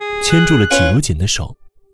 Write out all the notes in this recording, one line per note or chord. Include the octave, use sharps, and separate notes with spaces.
G#4
F#6
C#4 F4 B4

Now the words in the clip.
牵住了季如锦的手。